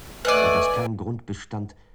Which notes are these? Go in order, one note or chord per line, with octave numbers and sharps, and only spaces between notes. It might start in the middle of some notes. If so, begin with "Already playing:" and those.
A3 B4 D5 D#5 F#5 G#5 D#7